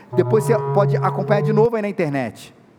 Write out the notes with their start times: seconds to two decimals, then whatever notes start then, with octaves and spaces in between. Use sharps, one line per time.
0.12 B2
0.23 B2
0.34 C#3
0.45 C#3
0.99 C#3
1.20 D3